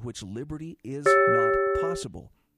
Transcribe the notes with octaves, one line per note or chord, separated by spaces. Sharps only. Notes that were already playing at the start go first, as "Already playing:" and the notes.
G4 C#5 E6 A6 C#7